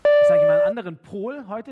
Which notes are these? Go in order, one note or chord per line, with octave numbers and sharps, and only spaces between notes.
D5